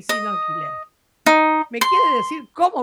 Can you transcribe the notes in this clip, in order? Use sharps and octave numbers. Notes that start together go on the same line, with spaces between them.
D#5
D#4
C6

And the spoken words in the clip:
sin alquiler. ¿Me quiere decir cómo